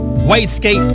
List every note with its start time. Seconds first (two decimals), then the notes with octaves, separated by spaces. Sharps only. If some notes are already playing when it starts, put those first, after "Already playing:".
Already playing: B2 A3 D4
0.73 B2 B3 D4 E5